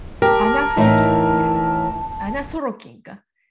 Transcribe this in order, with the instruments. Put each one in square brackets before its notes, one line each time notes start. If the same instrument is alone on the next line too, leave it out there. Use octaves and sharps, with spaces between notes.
[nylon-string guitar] G4 [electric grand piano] A#4 [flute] A5
[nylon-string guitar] A2 E3 D#4